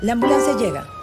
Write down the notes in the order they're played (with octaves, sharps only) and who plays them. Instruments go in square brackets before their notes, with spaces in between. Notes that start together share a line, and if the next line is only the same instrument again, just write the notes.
[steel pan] D4 G4 C5 B5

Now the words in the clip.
La ambulancia llega.